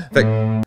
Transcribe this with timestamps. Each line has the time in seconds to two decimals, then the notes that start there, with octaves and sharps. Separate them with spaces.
0.15 A2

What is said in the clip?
Fait que,